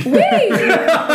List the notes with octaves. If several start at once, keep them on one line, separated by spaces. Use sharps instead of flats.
D5
A#4